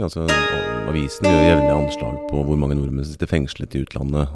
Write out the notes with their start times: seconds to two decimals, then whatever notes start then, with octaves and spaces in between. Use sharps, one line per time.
0.28 G#4 A#4 D#5 G#5 A#5
1.24 D4